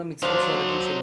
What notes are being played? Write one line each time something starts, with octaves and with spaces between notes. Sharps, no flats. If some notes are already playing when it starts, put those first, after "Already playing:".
F3 F#3 D4 D#4 C5 F5